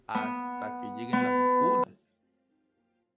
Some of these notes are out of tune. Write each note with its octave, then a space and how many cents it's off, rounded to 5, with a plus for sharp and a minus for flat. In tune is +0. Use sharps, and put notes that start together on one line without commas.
B3 -5
B3 +25